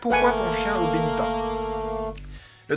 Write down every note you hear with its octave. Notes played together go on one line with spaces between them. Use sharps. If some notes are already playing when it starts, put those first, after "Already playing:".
G1 A3 A#3 B4 F#5 G#5